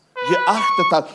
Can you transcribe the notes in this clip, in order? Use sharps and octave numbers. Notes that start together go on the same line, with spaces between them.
B4
C#6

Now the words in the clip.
geachtet hast.